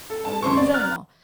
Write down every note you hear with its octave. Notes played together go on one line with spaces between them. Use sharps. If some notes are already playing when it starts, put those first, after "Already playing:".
A4
A5
F2 C#3 C5 C#6
D5
A#5 F6 F#6 A6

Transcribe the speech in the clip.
呃，认了，